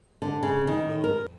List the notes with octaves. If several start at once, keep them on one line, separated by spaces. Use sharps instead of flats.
D3
C#3
D#3
A#4